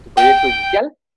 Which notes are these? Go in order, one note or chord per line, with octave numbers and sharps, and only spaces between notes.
G5